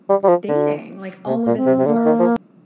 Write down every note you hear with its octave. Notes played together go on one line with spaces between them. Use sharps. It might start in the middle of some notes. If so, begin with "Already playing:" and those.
G3
G3
F3
D3
C3 A#3
A#2
C4
C3
C3
D3 A#3
D#3
F3